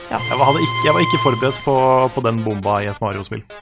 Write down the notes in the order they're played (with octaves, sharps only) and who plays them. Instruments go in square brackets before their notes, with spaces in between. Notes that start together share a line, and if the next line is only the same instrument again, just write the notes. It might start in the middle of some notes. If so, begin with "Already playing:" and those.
[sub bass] A#2 [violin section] C6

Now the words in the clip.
Ja. Jeg, var, ikke, jeg var ikke forberedt på, på den bomba i et Mario-spill.